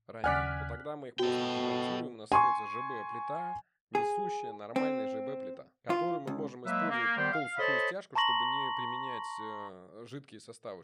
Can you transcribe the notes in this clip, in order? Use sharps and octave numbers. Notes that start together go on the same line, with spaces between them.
D#2 C#3 D5 F#5 G#5 F6 F#6 B6
B2 F#4 A4 G5
G#5 C6 C#6
G#4
C4
F4
C#2
F#3 G#3 A#3 B4 E5
A#3
D#3 G3 B3 G4 C5
F5
A4 C5 C#5 D#5 A5 B5
A5 A#5 C6 C#6 A#6 F#7